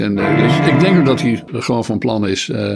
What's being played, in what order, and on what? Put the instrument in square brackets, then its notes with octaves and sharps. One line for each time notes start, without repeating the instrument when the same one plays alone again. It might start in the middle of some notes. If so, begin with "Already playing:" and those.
[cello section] E2 D3 D#3 F3 E4 F5